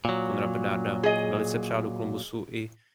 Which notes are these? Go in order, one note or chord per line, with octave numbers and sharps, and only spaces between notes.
A#2 F#3
G#4 D#5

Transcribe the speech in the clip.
Konrad Bedarda velice přál do Kolumbusu i